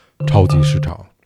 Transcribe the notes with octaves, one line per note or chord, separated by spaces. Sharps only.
D3
D3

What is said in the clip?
超级市场。